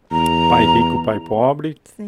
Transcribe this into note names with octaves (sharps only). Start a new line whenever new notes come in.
E2 A#5